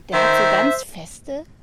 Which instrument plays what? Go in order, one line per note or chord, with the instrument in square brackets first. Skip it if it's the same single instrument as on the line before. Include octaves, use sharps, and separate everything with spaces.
[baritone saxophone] D#3 [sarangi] C5 [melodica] E5